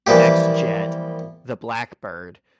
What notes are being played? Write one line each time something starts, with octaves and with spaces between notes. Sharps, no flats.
E3 F3 G3 A#3 G4